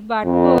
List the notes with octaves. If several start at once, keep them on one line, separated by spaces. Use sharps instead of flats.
F2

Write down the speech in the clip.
बाटको